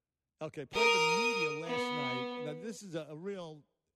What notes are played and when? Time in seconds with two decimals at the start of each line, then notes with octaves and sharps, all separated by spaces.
0.73 A#4 D#6
1.66 B3